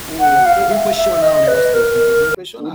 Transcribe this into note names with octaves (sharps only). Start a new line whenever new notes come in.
F#5
F5
E5
E5
D#5
B4
A#4